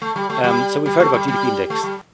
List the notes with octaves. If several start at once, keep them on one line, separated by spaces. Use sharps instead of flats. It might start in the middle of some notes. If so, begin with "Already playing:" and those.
A3
G3
A3
G3
G3
A3
G3
G3
A3
G3